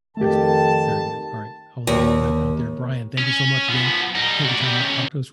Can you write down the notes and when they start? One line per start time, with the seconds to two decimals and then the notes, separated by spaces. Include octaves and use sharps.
0.17 F2 D#3 A3 G4 A5
1.87 D#2
3.18 C#4
3.69 F3 B3
4.16 G3 D#4
4.44 F#4 D5
4.61 B3 G4
4.80 D2 C#4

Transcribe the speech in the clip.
Excellent. Very good. All right. I'll have all that out there. Brian, thank you so much again for taking time out to talk to us.